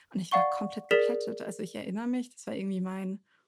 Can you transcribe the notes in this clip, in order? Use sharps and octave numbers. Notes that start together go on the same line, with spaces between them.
D5 F5 F#5 C#6 G7
G#4 A#4 D5 B6 E7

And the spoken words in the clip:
Und ich war komplett geplättet. Also ich erinnere mich, das war irgendwie mein